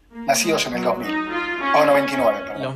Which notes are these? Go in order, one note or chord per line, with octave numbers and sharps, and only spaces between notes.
A#3
G#3
F#3
D#4
F4
C#4
C#4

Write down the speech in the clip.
Nacidos en el 2000. O 99, perdón. Los